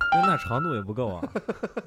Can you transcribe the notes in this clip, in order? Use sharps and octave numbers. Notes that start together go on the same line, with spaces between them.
F6
G5
E6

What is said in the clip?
那长度也不够啊。